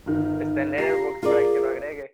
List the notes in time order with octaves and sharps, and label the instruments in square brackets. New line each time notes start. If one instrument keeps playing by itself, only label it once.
[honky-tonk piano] G1 D#3
[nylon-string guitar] F4 [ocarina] G4 [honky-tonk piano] A#5 A#6 C7
[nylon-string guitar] F4 A#4 D5 [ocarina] G#4